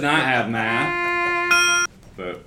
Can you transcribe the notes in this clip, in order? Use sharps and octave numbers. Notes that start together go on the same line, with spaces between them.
F4
F6 D#7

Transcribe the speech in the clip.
not have math, but